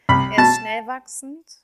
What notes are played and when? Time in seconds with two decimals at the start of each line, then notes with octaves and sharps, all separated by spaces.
0.09 C2 B5
0.38 B2 A5